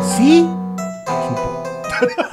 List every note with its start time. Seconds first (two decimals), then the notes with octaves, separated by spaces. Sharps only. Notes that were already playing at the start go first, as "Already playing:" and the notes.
Already playing: F#2 F#3 B3
0.11 G5
0.30 F#5
0.78 E5
1.07 C3 E3 B3 C5
1.37 B4
1.65 C5
1.84 D#5